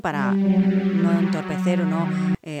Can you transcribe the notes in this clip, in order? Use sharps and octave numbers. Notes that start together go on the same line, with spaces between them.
G3
F#3
D#3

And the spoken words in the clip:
para mm, no entorpecer o no eh,